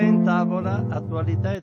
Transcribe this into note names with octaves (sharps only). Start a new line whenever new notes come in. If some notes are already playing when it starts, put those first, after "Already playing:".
Already playing: F3 A3
G2 A#2
G2 A#2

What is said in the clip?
in tavola? Attualità e